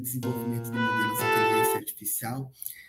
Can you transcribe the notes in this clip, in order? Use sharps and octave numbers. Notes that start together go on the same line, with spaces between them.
A#2
B4
F4 G4 A4